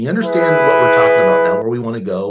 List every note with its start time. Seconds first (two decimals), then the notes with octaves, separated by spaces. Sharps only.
0.22 E4 G#4 B4